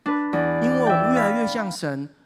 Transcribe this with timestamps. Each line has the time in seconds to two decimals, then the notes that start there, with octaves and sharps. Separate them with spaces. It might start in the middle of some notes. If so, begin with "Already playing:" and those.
0.06 D4 B4
0.33 E2 D5
0.86 E5 G5
1.16 F5 B5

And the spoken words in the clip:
因为我们越来越像神，